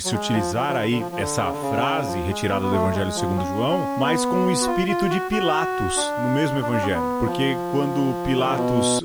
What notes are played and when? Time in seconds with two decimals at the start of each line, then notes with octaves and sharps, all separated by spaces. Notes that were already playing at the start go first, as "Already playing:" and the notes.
0.05 F#3
0.13 G#3
0.33 F3
0.55 F3
0.68 F3
0.77 D3
0.91 D3
0.99 F3
1.12 F3
1.20 D3
1.43 C#3
1.52 D3
1.62 C#3
2.07 F3
2.29 G#3
2.50 B3
2.62 B3
2.72 A3
2.94 G#3
3.15 F3
3.37 C#4
3.69 C#4
4.02 B3
4.61 F#4
4.67 F4
4.88 F4
5.10 F#4
5.31 F#4
5.97 D4
6.62 D4
6.72 D4
6.82 C#4
6.94 B3
7.26 F3
8.37 D3
8.46 C#3
8.56 B2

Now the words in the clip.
se utilizar aí essa frase retirada do Evangelho segundo João, mas com o espírito de Pilatos no mesmo Evangelho. Porque quando Pilatos